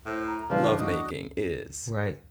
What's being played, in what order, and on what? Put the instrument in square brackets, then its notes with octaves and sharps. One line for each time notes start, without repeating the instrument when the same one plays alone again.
[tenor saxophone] A2 [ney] C5
[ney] A#5
[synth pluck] C#3 E3 G3 [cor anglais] F3 [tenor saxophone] D4 [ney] F5
[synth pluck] A2 [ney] F#4 [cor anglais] D#5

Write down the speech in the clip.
lovemaking is Right.